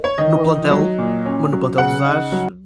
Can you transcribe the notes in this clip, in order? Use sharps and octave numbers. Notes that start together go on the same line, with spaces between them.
C#5
D#3 D#5
D#4
F#3
A#2
C#4
F#3
C#3 F#5
D#4
F#3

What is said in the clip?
no é plantel, miúdo, mas no plantel dos As,